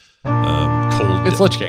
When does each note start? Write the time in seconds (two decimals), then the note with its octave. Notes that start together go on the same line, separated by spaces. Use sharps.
0.24 A#2 D4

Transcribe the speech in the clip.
um, cold It's Lich King.